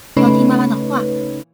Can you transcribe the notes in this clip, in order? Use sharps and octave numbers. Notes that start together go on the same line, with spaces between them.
C#3 A3 C#4 D#4 B4 C#5